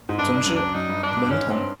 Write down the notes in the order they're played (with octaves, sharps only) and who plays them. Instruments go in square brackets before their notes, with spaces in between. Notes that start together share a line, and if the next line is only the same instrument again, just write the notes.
[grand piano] G#2
[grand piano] G2 [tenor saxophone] D4
[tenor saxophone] D4
[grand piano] F#2
[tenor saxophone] D4
[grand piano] F#2 [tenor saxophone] D#4
[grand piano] G2
[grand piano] G2 [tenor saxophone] D4
[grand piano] G2
[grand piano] G#2 [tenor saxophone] C#4
[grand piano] G2 [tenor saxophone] C4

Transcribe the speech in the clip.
总之，门童